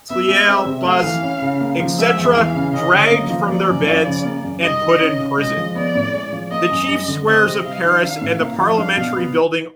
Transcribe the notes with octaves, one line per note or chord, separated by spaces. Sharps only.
B3 E5
G#3
C4
C3
A3 F5
E3
C#4
C#3
A#3
F3
G#3 E5
E2
E3 F5
C#3
C#4 D#5
D3
A#3
F3
A#3 D5
F#2
F3
C#3
A#3
F#2
G3 D#5
D#3
C#4
C#3
G#3 D#5
F3
B3 D5
A2
G#3
F3
A#3 D#5
F#2
G3
D3
C4 D#5
C3
G3 F5
D#3
D4
A2
A#3
F3
D4 F5
B2
B3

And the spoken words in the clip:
Thiers, Baze, etc., dragged from their beds and put in prison. The chief squares of Paris and the parliamentary building